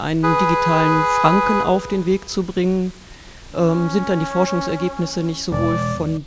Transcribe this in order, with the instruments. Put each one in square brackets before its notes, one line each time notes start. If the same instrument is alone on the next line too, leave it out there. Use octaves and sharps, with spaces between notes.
[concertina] G#4 B4
[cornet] C#4
[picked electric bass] E1 [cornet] D5